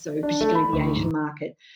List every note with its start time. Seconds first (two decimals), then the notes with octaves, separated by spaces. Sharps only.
0.23 D4
0.41 A3
0.55 B5
0.73 D2
0.96 G#2